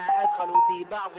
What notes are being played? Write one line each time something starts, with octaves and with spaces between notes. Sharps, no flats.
G5
G#5
A5
A#5